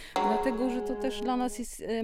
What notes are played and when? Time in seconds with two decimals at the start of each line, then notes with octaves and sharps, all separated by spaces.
0.16 F#3 G#3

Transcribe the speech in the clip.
Dlatego, że to też dla nas jest